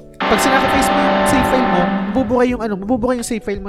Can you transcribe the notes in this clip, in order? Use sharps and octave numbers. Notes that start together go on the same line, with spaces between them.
F#3 G3 A3 B3 C4 D4